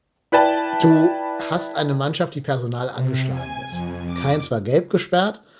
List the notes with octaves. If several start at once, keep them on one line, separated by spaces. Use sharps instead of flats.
E4 B4 D5 G5 A5
C3
G#5
F2
D6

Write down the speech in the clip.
Du hast eine Mannschaft, die personal angeschlagen ist. Keins war gelb gesperrt,